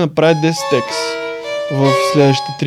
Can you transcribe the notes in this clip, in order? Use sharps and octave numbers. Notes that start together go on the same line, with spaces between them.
G#5
C#5 A5
E4 A#4
D5
G4 C#5
G#5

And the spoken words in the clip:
направи 10 текс в следващите